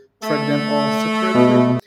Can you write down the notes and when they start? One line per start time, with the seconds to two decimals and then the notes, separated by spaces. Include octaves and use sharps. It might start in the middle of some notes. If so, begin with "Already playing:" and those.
0.22 A3
1.35 B2